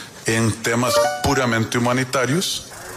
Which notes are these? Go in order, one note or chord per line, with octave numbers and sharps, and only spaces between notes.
D5
A#4
F#5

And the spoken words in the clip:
en temas puramente humanitarios,